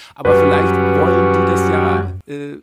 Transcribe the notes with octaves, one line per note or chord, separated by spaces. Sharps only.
F#2 F#3 G3 C#4 B4